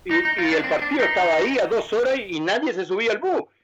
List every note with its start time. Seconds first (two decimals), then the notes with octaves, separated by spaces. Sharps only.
0.11 D#4
0.25 D#4
0.38 F4
0.51 D4
0.64 C4
0.82 D4
1.00 D#4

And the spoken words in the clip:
Y, y, el partido estaba ahí a dos horas y, nadie se subía al bus.